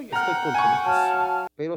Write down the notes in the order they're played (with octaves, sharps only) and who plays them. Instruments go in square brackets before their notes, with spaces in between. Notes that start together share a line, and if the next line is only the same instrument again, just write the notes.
[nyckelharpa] F#5 G5 [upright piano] A#5 F6
[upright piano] G#5 C#6
[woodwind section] F#3 F5 F6 [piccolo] A5